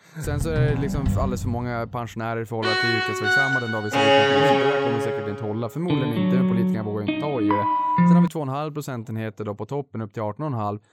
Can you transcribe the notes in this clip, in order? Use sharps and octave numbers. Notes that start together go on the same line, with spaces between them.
E1
A#3
C3
E2
G3
D#3
G2
G2
F#4
F#5
C#3 C#4
D3
F#3
D#4
B5
F3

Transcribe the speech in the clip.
Sen så är det liksom alldeles för många pensionärer i förhållande till yrkesverksamma den dag vi ska gå i pension. Mm. Så det där kommer säkert inte hålla. Förmodligen inte, men politikerna vågar ju inte ta i det. Sen har vi 2,5 procentenheter då på toppen upp till 18,5.